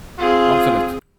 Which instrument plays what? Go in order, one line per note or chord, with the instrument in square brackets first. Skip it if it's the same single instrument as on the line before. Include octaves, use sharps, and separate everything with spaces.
[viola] C4 G#4 [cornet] F4